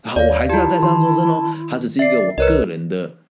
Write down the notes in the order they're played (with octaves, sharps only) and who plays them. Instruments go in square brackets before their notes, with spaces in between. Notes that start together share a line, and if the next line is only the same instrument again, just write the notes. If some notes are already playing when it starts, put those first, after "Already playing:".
[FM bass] D#2 [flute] C#5 [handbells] D5 F5
[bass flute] E4 [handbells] F4 G4 [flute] A5
[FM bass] D#3 [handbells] C6
[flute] D5 [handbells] E5 C7
[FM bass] C2 [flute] A#4 [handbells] B4 C#5 D#5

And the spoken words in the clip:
好，我还是要再三重申哦，它只是一个我个人的